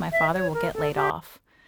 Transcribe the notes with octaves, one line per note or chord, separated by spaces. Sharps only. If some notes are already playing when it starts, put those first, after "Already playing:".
E5
C#5
A#4
A4
G4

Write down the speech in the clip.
my father will get laid off.